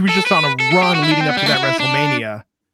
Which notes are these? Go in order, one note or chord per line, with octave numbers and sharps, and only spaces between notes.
A4
B4
A4
A4
G4
F#4
E4
D4
C4
B3
G3
A3
F#4
E4
D4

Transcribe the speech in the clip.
was just on a run leading up to that WrestleMania.